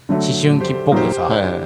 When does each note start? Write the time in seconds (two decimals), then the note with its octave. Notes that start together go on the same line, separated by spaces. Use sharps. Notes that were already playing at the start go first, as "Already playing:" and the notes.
0.09 D3 F#3 A3
0.92 A#2 F#3 A#3 D#4